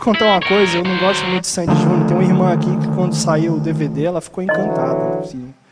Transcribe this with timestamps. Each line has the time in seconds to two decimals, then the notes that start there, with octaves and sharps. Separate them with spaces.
0.14 E4
0.42 A#4 C#5
0.85 F#3 C5
1.67 D3 D#3 F3 A3
4.49 D3 E3 F#3 D#5 C6